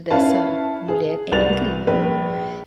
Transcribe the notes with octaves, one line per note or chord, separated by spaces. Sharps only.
C#4 E4 B4 F5 A5
G#4
C2 F#4 B4 A6 F7
A#1 B4